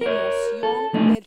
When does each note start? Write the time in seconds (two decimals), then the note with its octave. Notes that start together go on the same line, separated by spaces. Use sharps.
0.01 A#4 C#5
0.63 A4
0.94 A3 D4 D#4